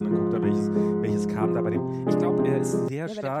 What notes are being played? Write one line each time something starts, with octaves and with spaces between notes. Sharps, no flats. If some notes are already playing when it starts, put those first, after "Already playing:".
Already playing: G#2 F3 G#3
F3 G#3
G#2
F3 G#3
G#2
F3 G#3
C3
F3 G#3 D4 G#4
C3
F3 G#3